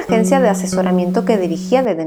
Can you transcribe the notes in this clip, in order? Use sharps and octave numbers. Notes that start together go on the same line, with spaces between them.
F#3
F#3